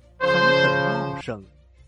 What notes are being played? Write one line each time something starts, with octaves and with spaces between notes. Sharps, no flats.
C#3 F3 C5